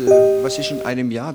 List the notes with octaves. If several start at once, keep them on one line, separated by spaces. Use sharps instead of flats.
G4 D#5